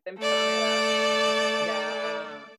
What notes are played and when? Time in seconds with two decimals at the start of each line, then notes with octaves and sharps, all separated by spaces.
0.18 A3 D5